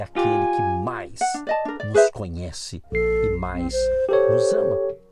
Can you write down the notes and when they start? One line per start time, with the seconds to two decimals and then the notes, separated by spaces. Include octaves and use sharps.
0.16 F4 G4 G#5
1.21 F#5
1.34 D4
1.47 D5 D#5 A5
1.65 D4 A#4
1.80 D5
1.94 G#4 B4 C5 E5
2.92 A#1 A4 C7
3.54 C4
3.72 C5
4.09 G4 A4 C5 C#5